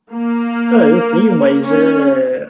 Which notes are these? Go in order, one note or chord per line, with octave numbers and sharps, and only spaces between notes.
A#3
C#4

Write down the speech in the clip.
Ah, eu tenho, mas é...